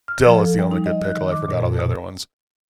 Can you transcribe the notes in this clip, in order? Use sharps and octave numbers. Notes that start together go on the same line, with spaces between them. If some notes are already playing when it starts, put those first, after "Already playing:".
F6
F3
A4
G3
D#4
D#5
F#6
D#3
D6
A#2
F2
B2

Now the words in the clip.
Dill is the only good pickle. I forgot all the other ones.